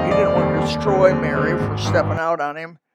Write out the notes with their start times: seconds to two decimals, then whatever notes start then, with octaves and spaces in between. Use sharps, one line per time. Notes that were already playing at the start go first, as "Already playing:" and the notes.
Already playing: F1 D#2 D#3 G3 C4 D#5 F5
0.10 F1 D5
0.35 D#2 D#3 G3 C4
0.61 D#2
0.86 D3 G#3 C4
1.11 D#2
1.35 D3 G#3 C4
1.60 G#1
1.85 G2 D#3